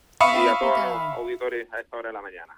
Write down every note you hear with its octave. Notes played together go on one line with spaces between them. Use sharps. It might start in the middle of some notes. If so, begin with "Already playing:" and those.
E5 F5 B5 C#6 D#6 C#7